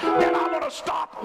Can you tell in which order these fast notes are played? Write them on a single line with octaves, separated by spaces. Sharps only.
E4 G#4 F#5 B4 F4